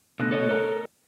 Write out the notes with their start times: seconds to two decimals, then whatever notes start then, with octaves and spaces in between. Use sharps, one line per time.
0.20 B2 D3 A3 F#6 A#6
0.31 A4 C#5 D#5
0.49 A4 A#4